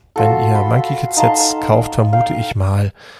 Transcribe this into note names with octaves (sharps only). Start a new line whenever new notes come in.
F4 F#4 A4
B5 C6
D#4 F5 A5 C6
F5 G5